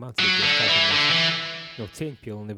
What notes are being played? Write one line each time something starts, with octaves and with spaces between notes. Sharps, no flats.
F#3
D3
E3
D3
E3